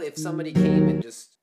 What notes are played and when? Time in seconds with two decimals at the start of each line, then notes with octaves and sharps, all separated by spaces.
0.17 D#3
0.55 D#2 D#3 F#3 A#4